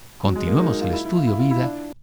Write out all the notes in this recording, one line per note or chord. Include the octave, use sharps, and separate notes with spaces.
F#3
G#3
A#3
D#4
D#4
F4
E4
E4
F4
E4
F4
E4
D4